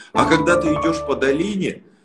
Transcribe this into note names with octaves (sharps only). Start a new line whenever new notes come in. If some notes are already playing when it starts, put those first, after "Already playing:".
D2 D3 A3 A4 A5
C#6
B4 B5
D5 D6
D5 D6
C#6
D5 D6